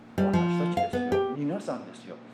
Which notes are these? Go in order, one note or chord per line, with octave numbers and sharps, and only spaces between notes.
G3
F3
F5
B3
G4